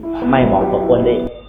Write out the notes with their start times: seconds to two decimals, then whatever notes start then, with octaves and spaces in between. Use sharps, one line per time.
0.03 E4
0.22 B3
0.42 F#3
0.61 G4
0.80 E4
1.00 B3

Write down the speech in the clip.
may mòn và quên đi